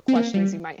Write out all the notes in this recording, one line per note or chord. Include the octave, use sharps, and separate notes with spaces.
C4
A#3
G3